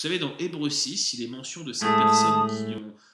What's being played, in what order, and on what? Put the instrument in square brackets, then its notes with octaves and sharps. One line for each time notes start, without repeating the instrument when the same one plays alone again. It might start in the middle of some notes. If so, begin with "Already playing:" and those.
[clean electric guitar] A2 G#3 A3 [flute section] A5 D#6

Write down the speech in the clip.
savez, dans Hébreux 6, il est mention de ces personnes qui ont